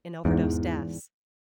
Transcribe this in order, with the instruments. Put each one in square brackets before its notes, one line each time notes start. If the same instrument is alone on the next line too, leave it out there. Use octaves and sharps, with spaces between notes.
[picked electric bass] E2 G#2